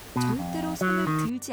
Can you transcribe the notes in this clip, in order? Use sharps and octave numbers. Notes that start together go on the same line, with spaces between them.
B2
F2
F#3
D#3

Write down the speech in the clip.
절대로 손을 들지